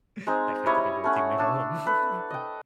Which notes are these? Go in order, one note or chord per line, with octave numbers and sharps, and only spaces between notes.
G#3 C4 D#4
G3 E4 C#5 D#5
A3 C#4 F#5
D4 E6
A4 B4
D#5 G5